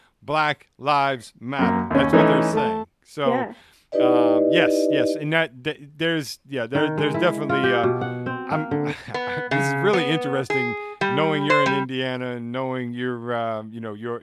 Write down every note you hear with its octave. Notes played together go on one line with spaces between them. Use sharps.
F#2 A#3
D#2 C#4
E3 A3 C#4 D#4
A3 A5
D#4 E4 G4 B4 D5 D#5
D#3
G#3
E4
F4
G4
B2
F#5
C4
A#3
D3
B3
C#3
B3
G#4
G3
C5
G3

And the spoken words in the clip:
Black Lives Matter. That's yeah. what they're saying. So, yeah. um, yes, yes, and that, there's yeah there there's definitely um, I'm this is really interesting knowing you're in Indiana and knowing your um, you know your